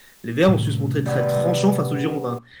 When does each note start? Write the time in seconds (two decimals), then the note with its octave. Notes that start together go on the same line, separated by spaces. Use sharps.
0.48 A2 C3 D#3
1.06 G3 B3